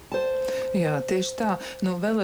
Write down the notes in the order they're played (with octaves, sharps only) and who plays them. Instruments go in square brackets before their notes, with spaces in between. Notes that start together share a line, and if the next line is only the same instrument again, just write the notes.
[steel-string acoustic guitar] C5 A5